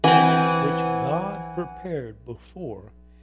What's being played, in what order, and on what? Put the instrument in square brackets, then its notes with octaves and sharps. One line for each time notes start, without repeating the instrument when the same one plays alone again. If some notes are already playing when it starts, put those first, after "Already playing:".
[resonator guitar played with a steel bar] E3 C4 [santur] F#5 G#5